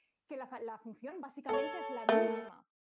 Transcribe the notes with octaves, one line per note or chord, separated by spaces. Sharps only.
A4 C#5
A3 A#3 A4